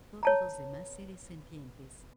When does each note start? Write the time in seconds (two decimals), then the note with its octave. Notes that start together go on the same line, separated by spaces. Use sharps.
0.23 C#5 A5 A#5